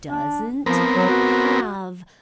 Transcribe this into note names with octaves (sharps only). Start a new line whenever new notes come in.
D4
F3 B3 C4 A#4
F#3
F#4